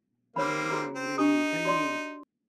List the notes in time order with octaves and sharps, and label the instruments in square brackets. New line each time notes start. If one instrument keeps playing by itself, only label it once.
[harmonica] G3 A#3 C4 [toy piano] C#5 B5
[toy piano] E4 F#4 G#4
[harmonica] C4
[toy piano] D4 G4 D#6 [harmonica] D#4
[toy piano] F#4 D5 C6